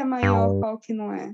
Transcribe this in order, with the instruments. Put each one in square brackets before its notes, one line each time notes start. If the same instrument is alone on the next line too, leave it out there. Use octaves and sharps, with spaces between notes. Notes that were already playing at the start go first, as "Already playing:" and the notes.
[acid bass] G2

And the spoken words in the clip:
é maior, qual que não é.